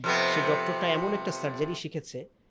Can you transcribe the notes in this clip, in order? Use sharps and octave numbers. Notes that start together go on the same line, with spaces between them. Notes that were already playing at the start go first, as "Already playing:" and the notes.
F2 C3 B3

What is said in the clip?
সে ডক্টরটা এমন একটা সার্জারি শিখেছে